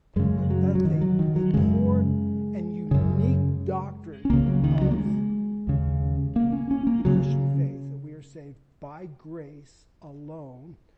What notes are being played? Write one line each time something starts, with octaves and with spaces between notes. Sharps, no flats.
F#2 C#3 G#3
G#3
F#3
F#3
D#3
F#3
D#3
F#3
F#2 C#3 G#3
F#2 C#3
C#4
C#2 C#3 A#3
F#3
D#3
F#3
A#3
G#3
D#2 C#3
A#3
C#4
C#4
A#3
C#3 F#3